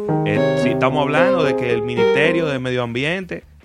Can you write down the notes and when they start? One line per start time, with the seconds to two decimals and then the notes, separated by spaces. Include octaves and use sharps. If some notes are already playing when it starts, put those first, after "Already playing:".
Already playing: G#3
0.09 D#3
0.36 C3 C#5
0.62 C3
0.90 C3
1.16 C4 C5
1.44 G#4
1.71 G#4
1.97 G3 A#4
2.24 C4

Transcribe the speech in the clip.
Eh, sí, estamos hablando de que el Ministerio de Medio Ambiente